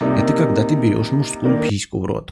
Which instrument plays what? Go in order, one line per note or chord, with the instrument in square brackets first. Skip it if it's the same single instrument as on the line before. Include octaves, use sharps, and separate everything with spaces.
[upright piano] C3 G3 A#3 D#4
D#3 A#3 D4